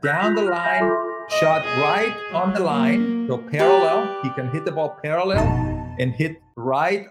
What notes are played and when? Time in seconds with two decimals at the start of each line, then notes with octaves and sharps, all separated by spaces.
0.03 E6 F#6 G6 A#6 B6
0.20 F4 B6 F7
0.34 B5
0.46 F6 A#6
0.64 E5 G#5 B5 G6 A#6
0.80 F4 A4 C6 D6
1.30 D#5
1.65 G#4
2.30 F#3
2.66 A#3
3.59 G4 B4 D5
5.34 G1 F2 B2 D#4 A5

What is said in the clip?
down the line shot right on the line, so parallel. He can hit the ball parallel and hit right